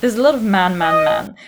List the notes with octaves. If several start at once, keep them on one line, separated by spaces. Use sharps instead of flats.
D#5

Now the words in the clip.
There's a lot of man, man, man.